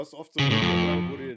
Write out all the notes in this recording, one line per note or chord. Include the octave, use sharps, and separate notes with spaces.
C#3
A2
F2